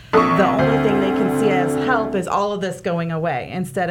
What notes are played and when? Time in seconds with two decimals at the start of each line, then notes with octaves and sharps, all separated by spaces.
0.13 A#1 C4 A4 C#6 D#6
0.59 D2 D3 C5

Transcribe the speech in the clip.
the only thing they can see as help is all of this going away instead